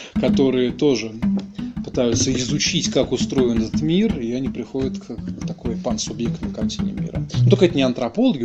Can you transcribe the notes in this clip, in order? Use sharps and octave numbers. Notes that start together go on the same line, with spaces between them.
A3
A3
G3
B3
G3
B3
A3
B3
B3
A3
G3
F#3
A3
B3
A3
B3
A3
A3
B3
A3
G3
F#3
E3
F#3
A3
D3
E3
G3
A3
G3
E3
D3
B2
F#3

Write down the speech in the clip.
которые тоже пытаются изучить, как устроен этот мир, и они приходят к такой пансубъектной картине мира. Но только это не антропологи,